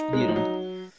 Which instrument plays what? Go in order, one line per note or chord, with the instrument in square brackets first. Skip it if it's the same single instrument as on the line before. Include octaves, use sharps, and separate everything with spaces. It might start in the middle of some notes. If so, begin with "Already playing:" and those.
Already playing: [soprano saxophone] D#4
[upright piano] G#3
F#3
F3
F#3